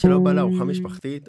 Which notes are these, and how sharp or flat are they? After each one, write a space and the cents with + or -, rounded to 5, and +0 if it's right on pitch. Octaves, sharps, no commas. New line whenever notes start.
F#3 -20